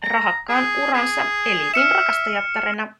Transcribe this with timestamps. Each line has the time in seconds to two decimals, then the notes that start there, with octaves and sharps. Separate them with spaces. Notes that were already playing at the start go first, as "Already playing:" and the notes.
0.02 A#5
0.49 G#4
0.94 G#4
1.74 E5 F6 C#7 E7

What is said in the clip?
rahakkaan uransa eliitin rakastajattarena